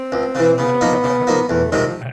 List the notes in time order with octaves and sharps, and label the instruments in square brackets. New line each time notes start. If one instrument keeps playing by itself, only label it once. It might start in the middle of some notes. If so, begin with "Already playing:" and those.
Already playing: [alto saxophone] C4
[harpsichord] C#2
C#3 E3
[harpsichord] C#3 [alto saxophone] B3
[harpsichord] F3 A#3 D#4
C#3
F3 A#3 D#4
[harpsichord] E2 [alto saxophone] A3
[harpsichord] C3 D#3 G#3 [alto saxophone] F3
[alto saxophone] F3